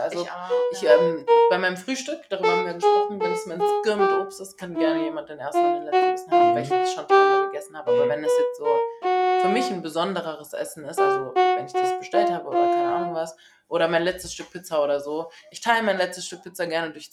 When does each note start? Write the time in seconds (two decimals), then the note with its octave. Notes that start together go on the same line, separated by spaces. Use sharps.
0.49 B4
0.88 B4
1.27 A#4
2.43 A4
2.83 G#4
3.21 A4
3.60 G#4
3.99 G4
4.76 E4
5.54 F4
5.93 F#4
6.32 F4
6.71 F#4
7.10 G4
7.87 B4
8.26 B4
8.65 A#4
9.03 F#4
10.98 G4
11.36 F#4
11.75 F#4
12.14 F4
12.52 F4